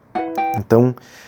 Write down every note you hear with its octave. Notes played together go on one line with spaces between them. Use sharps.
E4 B4 F#5
G5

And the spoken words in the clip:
Então,